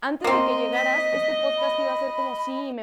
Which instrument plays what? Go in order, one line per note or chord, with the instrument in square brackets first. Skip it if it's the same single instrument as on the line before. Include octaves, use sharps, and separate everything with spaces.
[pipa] A#3 C4 [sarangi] D#5 [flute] C6
[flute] B6
B5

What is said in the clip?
antes de que llegaras, este podcast iba a ser como sí, me